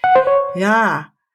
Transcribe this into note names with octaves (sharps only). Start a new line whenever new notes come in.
F#5
C5
C#5